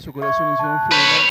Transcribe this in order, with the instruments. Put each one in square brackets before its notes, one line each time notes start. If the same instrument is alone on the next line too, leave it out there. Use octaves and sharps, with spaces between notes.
[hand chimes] E5 C#6 G#6
A5 F#6
[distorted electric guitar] B4 C#5 [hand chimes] G6 C#7